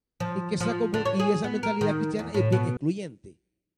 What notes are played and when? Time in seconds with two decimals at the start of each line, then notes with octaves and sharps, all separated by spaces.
0.20 F3
0.60 F3
0.94 D3
1.05 C#5
1.20 G#4
1.44 B3
1.63 A#4
1.81 D#3
2.19 E2
2.34 A2
2.52 B2